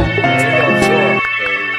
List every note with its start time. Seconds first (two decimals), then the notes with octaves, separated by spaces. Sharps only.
0.24 C3 F5
0.53 D#5
0.67 F3 G#3
0.81 G4